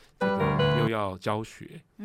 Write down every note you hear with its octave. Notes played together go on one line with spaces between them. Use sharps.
G3 B4
D2 A#4
D2 B4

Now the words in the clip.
这个呃又要教学，